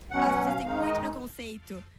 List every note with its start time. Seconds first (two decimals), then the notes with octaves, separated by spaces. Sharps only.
0.11 B2 F#3 C#4 F#5
0.28 F#5
0.47 F5
0.63 D#3 G#3 D#4 F5
0.81 D#5